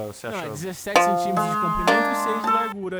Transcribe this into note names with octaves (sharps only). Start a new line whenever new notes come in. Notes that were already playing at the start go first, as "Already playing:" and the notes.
F3
G#3
A#3 D4
A4 A5